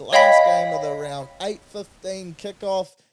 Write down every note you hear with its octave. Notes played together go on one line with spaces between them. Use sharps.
C#5 D#5 F5 G5 B5 B6